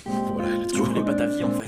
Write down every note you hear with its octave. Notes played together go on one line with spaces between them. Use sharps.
A#2 G#3 C4 G4
F4
A#2 G#3 C4
D#4
D4
A#2 G#3 C4